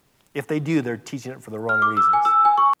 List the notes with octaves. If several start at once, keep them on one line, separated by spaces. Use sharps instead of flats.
F6
D6
E6
G#5
E6
G#5
C#6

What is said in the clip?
If they do, they're teaching it for the wrong reasons.